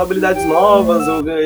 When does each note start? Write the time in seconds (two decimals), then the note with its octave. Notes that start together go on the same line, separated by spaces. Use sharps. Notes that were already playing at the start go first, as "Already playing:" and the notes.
0.15 D#4
0.35 G4 G5
0.57 B4
0.69 A3
0.83 C5
0.99 F#5 E6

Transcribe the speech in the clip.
habilidades novas ou